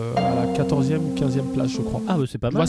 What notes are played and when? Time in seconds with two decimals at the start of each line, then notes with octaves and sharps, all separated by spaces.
0.17 F2 F#3 C4 A#4 F5
1.75 A3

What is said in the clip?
à la 14e ou 15e place, je crois. Ah, bah, c'est pas mal.